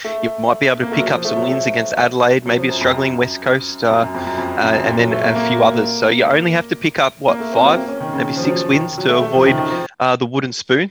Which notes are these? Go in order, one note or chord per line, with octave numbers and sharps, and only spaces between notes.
A3
A#3
A3
F#3
F3
A3
F#3
A3
F#3
F3
F#2
F2
F#2
F#2
F#2
F2
F#2
F2
F#2
F#2
F#2
A#2
F#3
A3
A#3
A#3
A#3
A3
C4
F#3
A#3
C#4
D#3
C#3
C#3
F3
F#3
F3
D#3
F#3
A3
A3
F3
C#3
D#3
D#3
F3